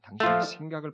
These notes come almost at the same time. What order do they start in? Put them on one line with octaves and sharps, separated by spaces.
A3 F4 F3